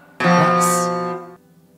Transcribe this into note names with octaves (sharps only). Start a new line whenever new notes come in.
B2 F3